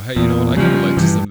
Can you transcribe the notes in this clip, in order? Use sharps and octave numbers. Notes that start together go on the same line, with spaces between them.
E2 A#2
C#3 F3 G3
G2 E3